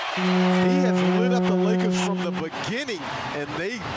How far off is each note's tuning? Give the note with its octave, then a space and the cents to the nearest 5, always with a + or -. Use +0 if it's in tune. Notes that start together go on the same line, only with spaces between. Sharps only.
F#3 -25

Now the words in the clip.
He has lit up the Lakers from the beginning, and they